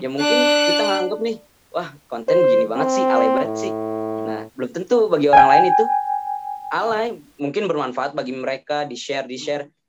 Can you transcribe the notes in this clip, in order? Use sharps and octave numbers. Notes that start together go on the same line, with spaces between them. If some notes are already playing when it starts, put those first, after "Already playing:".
D4 F#6
C5
C4
A2
G5 G#5